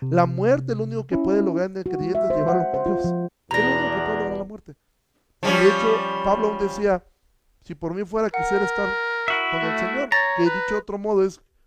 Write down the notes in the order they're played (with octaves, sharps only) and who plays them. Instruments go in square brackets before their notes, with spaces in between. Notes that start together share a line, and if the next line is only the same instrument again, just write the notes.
[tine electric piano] C3
C#4 E4
[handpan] F#4
G#3
E5
C5
F#5
C5
F4
F3
[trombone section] E2 [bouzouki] B2 D4 [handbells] A#5 A#6
[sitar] F3 G3 C#4
[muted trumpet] A#4 [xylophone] F#5
[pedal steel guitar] E4 F#4 E5
[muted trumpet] A3
[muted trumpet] C#5 [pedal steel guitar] A#5 [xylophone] A6
[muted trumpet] B4